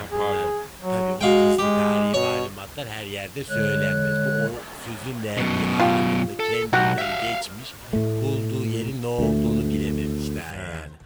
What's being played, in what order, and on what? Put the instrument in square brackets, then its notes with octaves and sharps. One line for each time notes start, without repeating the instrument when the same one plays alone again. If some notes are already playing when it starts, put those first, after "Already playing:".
[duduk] G#4
F#3
[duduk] G#3 [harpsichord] F#4 F5 G5
[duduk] G#3 [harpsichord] G4
[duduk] B2 [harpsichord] C#5
[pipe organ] D3 G#3 C#5 F#6
[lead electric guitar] F#2 B2
[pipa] F4 G4
[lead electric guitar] A4
[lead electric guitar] B1 [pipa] F#4 G4 F#5
[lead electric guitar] E5 F5
[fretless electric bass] A2 A3
D2 A3